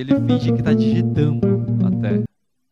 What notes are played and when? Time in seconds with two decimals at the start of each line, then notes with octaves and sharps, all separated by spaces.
0.11 C#4
0.17 A#2
0.29 B3
0.42 A#2
0.48 A#3
0.67 A#2 A3
0.92 A#2
1.17 A#2
1.43 A#2 G3
1.68 A#2
1.80 F#3
1.92 A#2
2.10 G#3